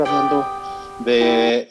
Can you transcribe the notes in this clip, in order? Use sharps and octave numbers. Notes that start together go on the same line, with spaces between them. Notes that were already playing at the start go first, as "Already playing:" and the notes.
B3 D4 G4 D5 G5
A3 E4 G4